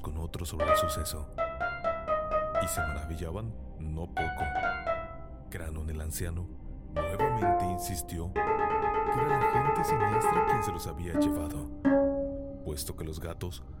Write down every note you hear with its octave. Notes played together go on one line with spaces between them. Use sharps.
D5
D#5
E5
F5
E5
D#5
D#5
E5
F5
F#5
F#5
F#5
F5
E5
D5
A4
F4
G#4
A4
G#4
A4
G#4
A4
G#4
A4
G#4
A4
G#4
A4
G#4
A4
G#4
A4
G#4
A4
G#4
D4
C#4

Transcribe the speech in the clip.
con otros sobre el suceso y se maravillaban no poco. Cranon el anciano nuevamente insistió que era la gente siniestra quien se los había llevado, puesto que los gatos